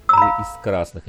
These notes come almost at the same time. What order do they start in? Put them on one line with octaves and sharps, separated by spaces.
E6 A#5 B5 F5